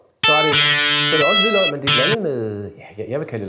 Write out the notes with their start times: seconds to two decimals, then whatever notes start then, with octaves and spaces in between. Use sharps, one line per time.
0.24 A4
0.54 D3
1.21 E5
1.88 D3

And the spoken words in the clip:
så er det så er det også hvidløg, men det er blandet med, ja, jeg vil kalde det